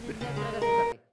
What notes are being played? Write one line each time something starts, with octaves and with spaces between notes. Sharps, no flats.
C#3
G#3
A#4